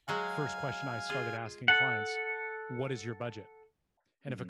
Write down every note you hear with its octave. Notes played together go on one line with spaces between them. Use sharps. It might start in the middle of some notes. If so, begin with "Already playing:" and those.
F#3 G#3 F#4 F5 G#5
F4 G#4
A4 F#5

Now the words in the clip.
First question I started asking clients, what is your budget? And if a Mhm.